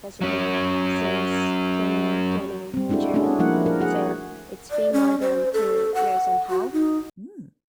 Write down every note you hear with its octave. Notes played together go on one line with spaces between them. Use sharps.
F#3 C#4
G3 C4
G#3 D4 E4 F#4 A4
A3 C#4 D4 F#4 G#4
F3 G3 A#3 E4 A#4 F#5
A#4
F#4 G#4 F#5
D5
C#4
C5
A4
F#5
F#4
D#4